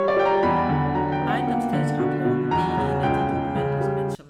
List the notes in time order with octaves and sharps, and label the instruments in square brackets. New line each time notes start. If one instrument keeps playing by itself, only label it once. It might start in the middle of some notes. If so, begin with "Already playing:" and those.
Already playing: [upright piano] G3 C#5
D5
G3 G5
A#5
E2 B5
D3
F#3 A#5
G5
B3
F#5
A#3
D3
B2
B2
E2 A#5
C#3
C#2 G5
C#2
C#3
G3